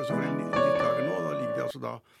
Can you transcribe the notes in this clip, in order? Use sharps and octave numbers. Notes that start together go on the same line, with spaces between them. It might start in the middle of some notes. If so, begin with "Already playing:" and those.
Already playing: D5
E3 G#3 B3
D5
C#5
C#5
D5